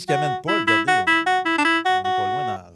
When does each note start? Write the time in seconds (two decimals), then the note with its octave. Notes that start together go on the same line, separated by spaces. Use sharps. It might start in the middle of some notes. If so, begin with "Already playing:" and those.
0.09 F#4
0.48 E4
0.67 E4
0.88 F#4
1.07 E4
1.26 F#4
1.45 E4
1.58 D4
1.65 E4
1.85 F#4
2.05 F#4